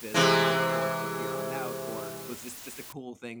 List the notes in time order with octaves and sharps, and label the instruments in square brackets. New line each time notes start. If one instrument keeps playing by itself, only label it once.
[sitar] C3 E3 G#3